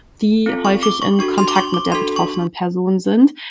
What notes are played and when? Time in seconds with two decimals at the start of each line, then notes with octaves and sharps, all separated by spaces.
0.46 C4 F4 A4
0.65 C#6
0.83 D6
1.02 C#6
1.19 D4 F#4 A4 C#6
1.38 C6
1.48 D6
1.56 C#6
1.74 D6
1.92 D4 F#4 A4 C6
2.16 C#6